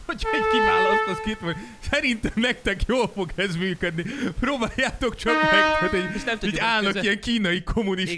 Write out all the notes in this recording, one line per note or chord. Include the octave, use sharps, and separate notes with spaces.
A4
D#4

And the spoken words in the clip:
Hogyha egy kiválasztasz két, vagy szerintem nektek jól fog ez működni. Próbáljátok csak meg, tehát egy, És nem így tudjuk, hogy állnak között- ilyen kínai kommunista